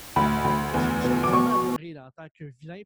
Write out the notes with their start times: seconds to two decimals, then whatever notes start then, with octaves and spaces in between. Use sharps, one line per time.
0.16 D2 B5
0.44 D2
0.74 E2
1.04 B2
1.23 D6
1.32 B2 C#6